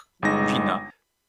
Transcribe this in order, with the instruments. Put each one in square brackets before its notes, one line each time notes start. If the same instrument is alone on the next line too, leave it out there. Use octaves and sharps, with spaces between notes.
[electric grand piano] G1 G#3 D#4 A#6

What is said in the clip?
wina.